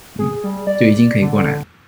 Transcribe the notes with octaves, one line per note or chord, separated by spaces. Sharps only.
G#4
G3
D5
D3